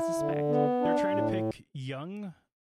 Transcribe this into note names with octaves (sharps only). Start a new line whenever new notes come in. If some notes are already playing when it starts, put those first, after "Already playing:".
Already playing: E4
D3
B3
D4
A2